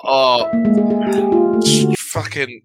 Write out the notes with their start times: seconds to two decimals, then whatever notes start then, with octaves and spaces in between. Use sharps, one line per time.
0.41 E5
0.53 A#3
0.65 G#3
0.77 G#4
0.90 G#4
1.07 G4
1.18 G#4
1.32 F4
1.53 A3
1.67 D3
1.81 F#4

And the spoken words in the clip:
oh, fucking